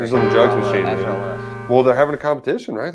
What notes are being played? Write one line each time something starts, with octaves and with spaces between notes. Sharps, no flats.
A#2 G#3 G4